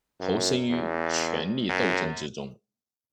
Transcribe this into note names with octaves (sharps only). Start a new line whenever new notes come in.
F#2
E2
F#2